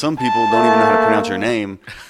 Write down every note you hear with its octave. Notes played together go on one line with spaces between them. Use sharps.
A5
A3 A#3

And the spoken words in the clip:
some people don't even know how to pronounce your name,